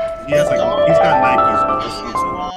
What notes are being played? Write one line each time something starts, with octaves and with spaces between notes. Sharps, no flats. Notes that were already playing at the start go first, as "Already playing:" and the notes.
Already playing: E5
D5
E5
E5
D5
E5
G5
A5
D6
E6
E6
D6
C6